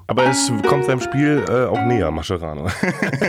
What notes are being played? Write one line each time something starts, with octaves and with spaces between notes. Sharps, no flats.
A#5
C#4 G#5
F#4 A#4
F4
A#4
C#4 F#5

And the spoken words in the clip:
Aber es kommt seinem Spiel äh, auch näher, Mascherano.